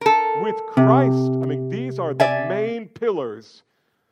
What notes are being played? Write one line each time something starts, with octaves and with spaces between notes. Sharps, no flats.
A4 A#4
C3
D5 E5 G#5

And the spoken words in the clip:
with Christ. I mean, these are the main pillars